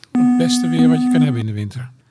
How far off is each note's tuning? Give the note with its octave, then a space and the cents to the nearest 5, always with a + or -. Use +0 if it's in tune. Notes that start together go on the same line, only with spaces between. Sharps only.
B3 +0
B3 +15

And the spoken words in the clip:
Het beste weer wat je kan hebben in de winter.